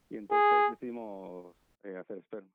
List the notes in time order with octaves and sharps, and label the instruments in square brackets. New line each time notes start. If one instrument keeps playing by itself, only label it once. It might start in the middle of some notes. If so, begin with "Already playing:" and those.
[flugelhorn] G#4